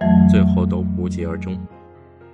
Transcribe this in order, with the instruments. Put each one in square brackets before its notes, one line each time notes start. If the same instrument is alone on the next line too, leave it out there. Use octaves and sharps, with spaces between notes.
[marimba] F2 E3 F#3 A3 G#6